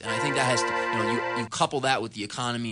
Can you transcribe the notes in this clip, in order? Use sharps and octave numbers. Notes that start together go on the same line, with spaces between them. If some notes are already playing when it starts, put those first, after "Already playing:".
A#2 F4 A#4 C5 A5 B5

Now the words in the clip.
And I think that has to, you know, you you couple that with the economy